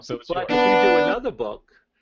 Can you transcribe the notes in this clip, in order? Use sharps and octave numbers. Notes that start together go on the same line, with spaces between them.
B3 D4